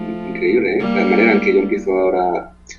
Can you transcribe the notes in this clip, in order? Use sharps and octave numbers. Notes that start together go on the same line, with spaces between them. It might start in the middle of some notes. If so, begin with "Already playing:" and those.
Already playing: F3 A3
G3 A#3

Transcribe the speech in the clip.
increíble, ¿eh? La manera en que yo empiezo ahora,